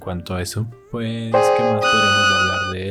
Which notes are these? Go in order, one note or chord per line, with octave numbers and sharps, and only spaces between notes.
G#4 C5 D5 G5
D#6 F#6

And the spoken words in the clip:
cuanto a eso. Pues, ¿qué más podríamos hablar de